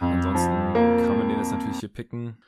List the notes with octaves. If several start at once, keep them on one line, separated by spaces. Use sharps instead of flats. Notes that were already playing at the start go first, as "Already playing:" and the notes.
Already playing: F2
F3
A#3